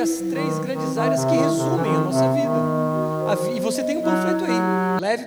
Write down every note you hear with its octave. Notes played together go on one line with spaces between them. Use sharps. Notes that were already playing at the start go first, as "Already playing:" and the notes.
Already playing: E4
F#3
D#3
B4
D#3 C4
D#3
E5
C3
E4
D#3
C3 A4
E3
D#3 C4
C3 E5
D#3 B3
D#5
F#4
C5
B3
D#5
F#3 E4
E4
F#3
G4